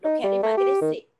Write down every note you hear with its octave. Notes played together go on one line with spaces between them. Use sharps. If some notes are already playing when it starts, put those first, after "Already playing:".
D#4
G3
A3
G4
D#3